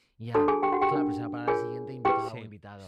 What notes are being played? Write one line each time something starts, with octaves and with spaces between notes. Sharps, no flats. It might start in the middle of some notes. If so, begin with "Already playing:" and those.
D4 F#4 A4 C#5 A5
G#4 G#5
G4 G5
F#4 F#5
G4 G5
D4 G4 A#4
F4 G#4 A#4 C#5 G#5
E4 G4 G#4 B4 G5